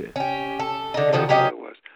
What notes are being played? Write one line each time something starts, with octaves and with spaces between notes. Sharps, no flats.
C#4 G4
A4
D3 D#4
D3 D#3 F3 A4
F#3 C#4 G4 D#5